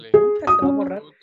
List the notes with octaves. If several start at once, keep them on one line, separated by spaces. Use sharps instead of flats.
G#4
D#6
C#4